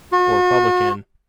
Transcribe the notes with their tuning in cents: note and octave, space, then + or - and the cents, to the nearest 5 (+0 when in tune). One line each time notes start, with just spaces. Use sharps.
F#4 -40